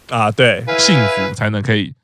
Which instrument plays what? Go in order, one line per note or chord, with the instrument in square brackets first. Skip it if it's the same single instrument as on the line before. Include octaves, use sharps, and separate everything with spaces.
[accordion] E4 F5 G#5 [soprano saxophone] B4